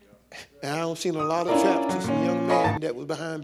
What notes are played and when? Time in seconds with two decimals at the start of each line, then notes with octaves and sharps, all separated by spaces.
1.19 D#6
1.48 C#4 D4 E4 F4 A#4 D5
1.89 F#3 F#4
2.04 A#2 C#4
2.49 A4 C#5 D#5 F5 G#5 B5
2.64 A1 D2 D#4 A5 A6